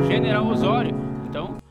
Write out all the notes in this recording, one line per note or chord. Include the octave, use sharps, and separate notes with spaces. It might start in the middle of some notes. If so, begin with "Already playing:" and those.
Already playing: C#3 E3 F#3
B2
B2
A2
B2
C#3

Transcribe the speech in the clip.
General Osório. Então,